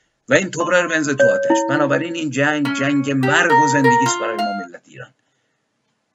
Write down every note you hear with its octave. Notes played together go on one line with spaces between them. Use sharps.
C6
C#5
E4
C#4
G4
A#4
A#4
F4
F5